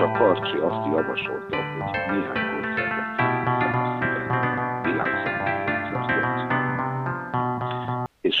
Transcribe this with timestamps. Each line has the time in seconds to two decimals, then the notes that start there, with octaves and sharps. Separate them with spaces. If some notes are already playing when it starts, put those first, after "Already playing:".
Already playing: A2 G4 B4
0.15 G3
0.43 G3
0.70 A2
0.98 G3
1.25 G3
1.53 D3 B4 D5
1.81 G2
1.94 A4 C5
2.09 G3
2.36 A3 G4 B4
2.64 A3
2.77 F4 A4
2.91 A3
3.19 B2 E4 G4
3.47 B2
3.61 D4 F4
3.74 B2
4.02 G3 C4 E4
4.30 B2 C4
4.43 B3 D4
4.57 B2
4.84 G3 C4 E4
5.05 C4 E4
5.13 G2
5.26 D4 F4
5.40 G2
5.46 E4 G4
5.67 A3 D4 F4
5.95 B2
6.09 C4 E4
6.23 B2
6.50 C3 B3 D4
6.79 C3
7.06 F3
7.34 B2
7.61 B2
7.88 B2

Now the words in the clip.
a Karcsi azt javasolta, hogy néhány koncertet szervezzek a Szigetre, világzenély koncertet. És